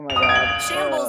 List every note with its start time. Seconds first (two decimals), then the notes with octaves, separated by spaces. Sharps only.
0.10 F7
0.16 D#6
0.23 D7
0.29 G#6
0.35 F#7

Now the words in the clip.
my god. Shambles,